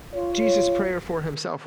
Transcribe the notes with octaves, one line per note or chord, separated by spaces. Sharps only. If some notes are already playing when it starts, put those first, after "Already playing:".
F4 C#5